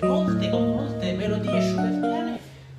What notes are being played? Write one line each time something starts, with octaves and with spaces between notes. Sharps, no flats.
F#3 D#5
A2
A#3
A2
F#3
A2
D#5
F#3 E5
D4 F#5
A#3 F5